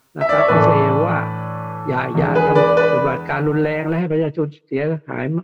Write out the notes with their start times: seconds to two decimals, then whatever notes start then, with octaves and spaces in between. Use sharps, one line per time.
0.21 E5
0.29 D5
0.38 C#5 E5
0.48 A2 E3 A3 D4 B4 D5
2.15 E2 D3 G#3
2.35 G#4 B4
2.55 B4 D5
2.77 B4 D5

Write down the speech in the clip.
นะครับ อิสราเอลว่าอย่าอย่าทำปฏิบัติการรุนแรงและให้ประชาชนเสียหาย